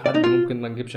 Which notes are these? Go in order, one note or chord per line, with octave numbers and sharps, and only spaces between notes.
D5
D#4
F4